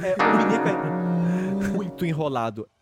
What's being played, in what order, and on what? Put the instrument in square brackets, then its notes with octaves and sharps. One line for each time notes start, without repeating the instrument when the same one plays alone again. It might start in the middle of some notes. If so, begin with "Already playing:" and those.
[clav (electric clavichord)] C#3 F#3 A#3 D4 D#4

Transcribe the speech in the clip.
É, o Mineco é muito enrolado.